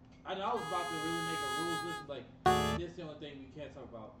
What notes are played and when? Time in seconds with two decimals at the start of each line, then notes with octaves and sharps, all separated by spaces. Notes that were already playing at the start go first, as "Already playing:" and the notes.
0.56 G#4
2.46 D#2 A2 A3 F#4 G#4 D5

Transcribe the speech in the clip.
and I was about to really make a rules list of like, this is the only thing you can't talk about.